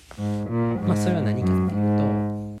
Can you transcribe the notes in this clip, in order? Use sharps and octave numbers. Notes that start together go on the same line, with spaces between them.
G#2
A#2
G#2
F#2
G#2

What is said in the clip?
まあそれは何かっていうと